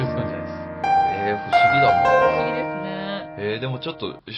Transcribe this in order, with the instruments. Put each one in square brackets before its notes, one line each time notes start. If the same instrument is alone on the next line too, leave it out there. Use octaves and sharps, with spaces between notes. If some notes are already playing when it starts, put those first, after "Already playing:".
Already playing: [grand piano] F2 D#3 A#3 D4
G5
F5
F5
G5
C5
D#3 A#4